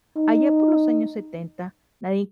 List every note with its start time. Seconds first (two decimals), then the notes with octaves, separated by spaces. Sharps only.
0.16 D#4